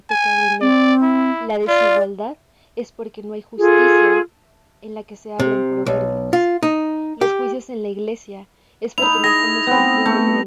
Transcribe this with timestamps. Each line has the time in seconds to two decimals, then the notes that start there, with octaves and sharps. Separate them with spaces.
0.10 G#5
0.61 C4 D5
1.02 E4
1.68 F4 D5
3.57 F4 G#4 A4
5.40 C3
5.86 B1
6.33 F4
6.63 D#4
7.21 G4
8.98 D#4 E4 F7
9.24 G#4 A#6
9.67 B3 C4
10.06 A3